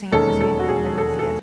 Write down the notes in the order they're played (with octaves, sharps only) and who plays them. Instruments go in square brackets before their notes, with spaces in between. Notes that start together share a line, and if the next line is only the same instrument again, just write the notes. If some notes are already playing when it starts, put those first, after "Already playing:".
[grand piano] E1 D#2 D#3 G#3 C#4 [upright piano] A4
[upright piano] A4
F#4
G#4
A4
A4